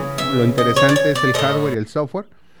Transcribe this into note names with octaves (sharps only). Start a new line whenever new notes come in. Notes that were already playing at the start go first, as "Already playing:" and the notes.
Already playing: C#3 E3
E5
D#5
C#5
D5
C#5
D5
A2 F3 A3 D#5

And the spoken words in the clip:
lo interesante es el hardware y el software